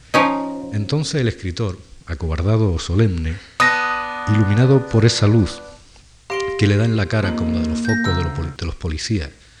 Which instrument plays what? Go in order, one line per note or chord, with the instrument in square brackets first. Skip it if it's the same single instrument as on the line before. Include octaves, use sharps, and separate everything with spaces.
[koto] F3 C#4 D#4
[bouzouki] B3 D4 [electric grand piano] D#6 A#6
[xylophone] G4 D7 G7 [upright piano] F5 C6 A#6
[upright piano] F2 D#4 F#7 [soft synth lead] A#3
[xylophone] G6 A#6
[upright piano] D2 A#5 [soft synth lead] C#3 [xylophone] E6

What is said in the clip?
Entonces el escritor, acobardado o solemne, iluminado por esa luz que le da en la cara como la de los focos de los, policías